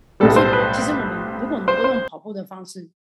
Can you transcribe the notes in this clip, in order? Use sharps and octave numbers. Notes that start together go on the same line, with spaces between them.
B1 A2 G3 A4
C5
B4
C5
C5